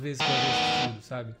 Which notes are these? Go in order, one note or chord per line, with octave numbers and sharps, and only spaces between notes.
D#3 B3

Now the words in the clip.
vezes que eu havia assistido, sabe?